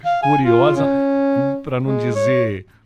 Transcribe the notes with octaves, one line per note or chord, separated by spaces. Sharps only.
F5
G#5
F4
C#4
G#3
C#5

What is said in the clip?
curiosa, para não dizer